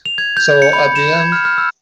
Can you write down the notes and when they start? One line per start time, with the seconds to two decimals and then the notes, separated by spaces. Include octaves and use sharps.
0.06 F7
0.18 G#6
0.37 G6
0.62 C#7
0.73 B5
0.96 E7
1.20 G#6
1.32 F6
1.45 F6
1.58 E6